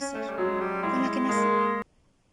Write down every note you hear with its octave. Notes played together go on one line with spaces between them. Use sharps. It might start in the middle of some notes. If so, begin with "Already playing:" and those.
Already playing: C#4
A3
G3
F#3 G#3
G3
G#3 E4
G#3 A#3